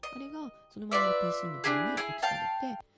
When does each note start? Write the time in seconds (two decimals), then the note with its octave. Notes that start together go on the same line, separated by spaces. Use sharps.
0.03 D#5
0.91 F4 B4 D5 E5
1.64 D4 E4 G4 G#4
1.97 E4 G#4
2.22 F5 G5 A5